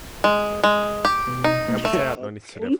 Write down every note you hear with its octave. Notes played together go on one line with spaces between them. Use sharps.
G#3
G#3
G4
D#4
A3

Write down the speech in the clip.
Okay. Mhm. Ja, Marcel hat noch nichts zu der?